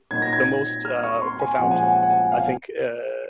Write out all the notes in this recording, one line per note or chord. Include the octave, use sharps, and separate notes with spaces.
A#2 F#3 A#3 D#4 G#6
A#6
G#6
F6
C#6
C6
G#5
A#2 F3 G#3 C#4 F#5
G#5
F#5
G#5
F#5
G#5
F5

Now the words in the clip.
the most uh, profound, I think, uh,